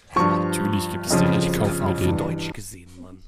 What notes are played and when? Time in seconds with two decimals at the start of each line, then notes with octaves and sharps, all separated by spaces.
0.16 G2 F3 C#6
1.10 F2 C#3 F3
2.05 G2 E3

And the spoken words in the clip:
Natürlich gibt es den. Ich Ich kaufe habe mir auf den. Deutsch gesehen, Mann.